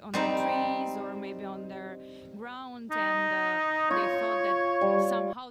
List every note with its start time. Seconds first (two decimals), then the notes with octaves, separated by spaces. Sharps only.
0.14 G3 C4 D#4
2.91 D#4
3.91 F4 C#5
4.81 G3